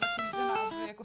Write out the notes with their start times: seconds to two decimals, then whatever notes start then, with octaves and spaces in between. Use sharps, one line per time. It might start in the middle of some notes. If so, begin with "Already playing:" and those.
0.02 F5
0.19 E5
0.33 G4
0.55 A4
0.71 E4